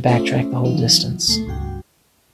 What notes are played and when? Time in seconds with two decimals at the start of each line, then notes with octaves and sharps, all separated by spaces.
0.07 A3 C#4 F4 C5 D5 E5
0.64 E3 F#3 B3 D#4 F4
1.27 D2 A#2 A3 C7
1.47 C#2 G2 F#4 G5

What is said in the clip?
backtrack the whole distance.